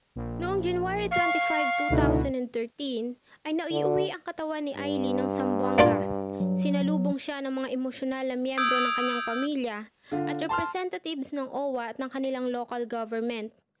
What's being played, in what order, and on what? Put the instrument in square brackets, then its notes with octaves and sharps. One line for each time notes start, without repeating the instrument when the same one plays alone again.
[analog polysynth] A#1
[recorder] F5 [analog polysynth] C#6
[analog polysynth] C#2 B2 [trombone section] D3 D#4 E4
[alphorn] D3
[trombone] G2
[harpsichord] A#3 D4 F4
[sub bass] F#3
[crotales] D#6 E6 G6 G#6 D7
[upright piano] D3 F4
A5 C6 F6